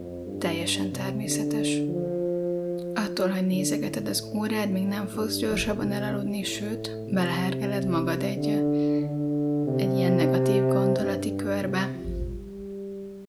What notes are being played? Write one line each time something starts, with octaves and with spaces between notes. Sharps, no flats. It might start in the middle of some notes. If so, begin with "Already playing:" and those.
Already playing: F2
G2
G2
C3
D3
F3
F3
D3
A2
G2
A2
C3
A2
C3
D3
D3
C3
G2
C3
F3
G3